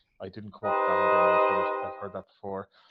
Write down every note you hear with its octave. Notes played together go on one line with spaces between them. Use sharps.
D#4 G4 B4 C5 D#5